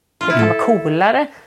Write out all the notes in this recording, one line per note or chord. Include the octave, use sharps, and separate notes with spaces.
F4
E4
A4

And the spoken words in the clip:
Det kan vara coolare